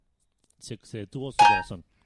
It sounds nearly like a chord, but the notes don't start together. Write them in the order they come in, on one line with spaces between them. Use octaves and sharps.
G#5 A#5 G6